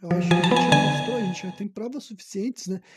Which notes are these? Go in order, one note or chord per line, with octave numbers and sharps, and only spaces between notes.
F3
F3 G#5
A5
B3
G#5
D3 G#5